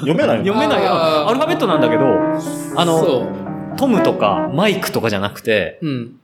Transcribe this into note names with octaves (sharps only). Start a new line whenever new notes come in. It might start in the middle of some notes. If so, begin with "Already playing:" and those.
A#2
A#3
A#2
C3
D#3
D#3
E3 D#4
C#3
E3
D4
C#3
F#3
G2
D#3
D#3
F#3 E4
F2
D#4
F#3